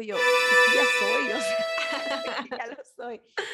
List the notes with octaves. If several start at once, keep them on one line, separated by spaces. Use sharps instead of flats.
B4 D6 E6 A6
E5